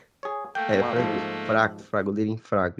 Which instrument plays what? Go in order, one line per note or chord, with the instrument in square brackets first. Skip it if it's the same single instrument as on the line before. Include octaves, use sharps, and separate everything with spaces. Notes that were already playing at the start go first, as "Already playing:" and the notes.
[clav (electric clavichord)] G#4 C#5
[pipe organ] A3 A#3 [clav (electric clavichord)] G5
[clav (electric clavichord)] G#2 F3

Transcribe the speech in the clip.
É, Maluco. frango fraco, fraco, goleirinho fraco.